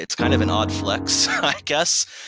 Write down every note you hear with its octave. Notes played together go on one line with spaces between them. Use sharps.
C#2 F#2 D#3 A#3 B3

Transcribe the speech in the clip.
It's kind of an odd flex i guess.